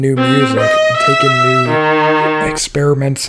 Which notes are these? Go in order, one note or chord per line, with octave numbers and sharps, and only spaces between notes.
C4
D#5
E5
D#3